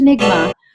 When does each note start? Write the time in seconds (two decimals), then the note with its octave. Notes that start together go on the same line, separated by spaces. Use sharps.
0.19 B2 G3 B3 F#4 A4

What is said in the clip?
Nigma,